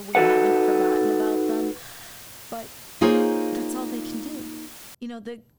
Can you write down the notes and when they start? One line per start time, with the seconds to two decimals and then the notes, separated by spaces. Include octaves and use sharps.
0.15 D#4 F#4 A4 B4 F#5
3.01 A#3 D#4 F4 G#4 C5 C#5